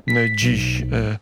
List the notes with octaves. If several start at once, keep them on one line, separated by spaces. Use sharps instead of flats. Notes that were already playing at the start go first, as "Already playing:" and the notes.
B6
B1